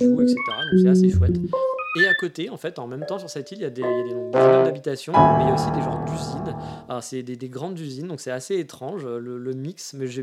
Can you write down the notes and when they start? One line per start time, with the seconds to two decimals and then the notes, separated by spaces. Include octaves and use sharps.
0.01 B3
0.19 B3
0.37 C#6
0.51 G6
0.72 F#3
1.14 F2
1.29 F3
1.53 C5
1.79 D#6
1.98 A6
3.02 D5
3.82 F#4 D#5
4.34 C3 C5 D#5
5.14 D#1 A1 D2 E5 G#5 B5